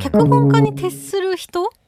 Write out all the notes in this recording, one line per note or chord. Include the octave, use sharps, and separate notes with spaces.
G#3
D3
C#3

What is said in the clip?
脚本家に徹する人